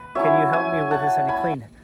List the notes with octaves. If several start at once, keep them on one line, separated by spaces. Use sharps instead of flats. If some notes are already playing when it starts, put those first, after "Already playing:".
Already playing: B4
F#3 C#4 E4 C#5 E5
E5 G#5
F#5 A5
G#5 B5